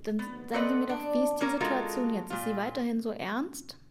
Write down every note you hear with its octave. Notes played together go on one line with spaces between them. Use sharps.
B3
C4 A4 B4 D5 D#5 F#5
D4
A#3 C#4 A#4
G#3 F4 F#4 A4 A#4
A#2 F4